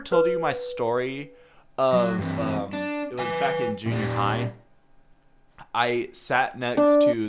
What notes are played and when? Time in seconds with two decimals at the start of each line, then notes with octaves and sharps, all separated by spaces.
0.12 B4
1.93 F#3
2.18 G2 E3
2.73 D4
3.19 B4 G#5
3.86 A#2 G3
6.77 D4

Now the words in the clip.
told you my story of um it was back in junior high. I sat next to